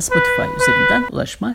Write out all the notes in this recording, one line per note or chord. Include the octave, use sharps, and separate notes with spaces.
B4
B4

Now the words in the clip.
Spotify üzerinden ulaşma